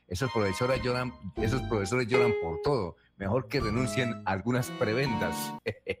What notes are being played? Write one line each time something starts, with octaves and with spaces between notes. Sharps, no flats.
D#4 C6
D2
F#1 G2 A3 E4 F4 G5
G#4
A2
D#1 C2 A3 D6
G#2 G#3 E5
E3 F3 F#4
D3 A3 A#3 A#5